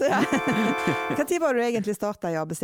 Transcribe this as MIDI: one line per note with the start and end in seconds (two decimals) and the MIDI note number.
0.17 1.26 64
0.17 1.26 66
0.17 1.26 69
0.17 1.26 72
0.17 1.26 77
0.17 1.26 86